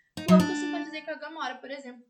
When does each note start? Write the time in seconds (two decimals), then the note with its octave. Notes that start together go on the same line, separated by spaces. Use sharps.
0.17 D#4
0.28 F#3
0.40 D4